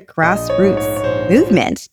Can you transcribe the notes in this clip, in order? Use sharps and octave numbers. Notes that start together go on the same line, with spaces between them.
A#1 D#5
C#5
G#2
C#5
C#5
A#1 C5
F3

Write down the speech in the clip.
grassroots movement.